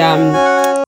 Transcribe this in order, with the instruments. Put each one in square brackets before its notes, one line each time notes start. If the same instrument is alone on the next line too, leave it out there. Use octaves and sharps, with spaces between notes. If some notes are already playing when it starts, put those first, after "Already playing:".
Already playing: [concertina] C#4 F#4
C#4 G#5
F#5
G#5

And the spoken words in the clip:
Um,